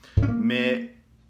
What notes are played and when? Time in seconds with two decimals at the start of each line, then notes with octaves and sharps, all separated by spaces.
0.17 A2
0.22 C#4
0.28 A#3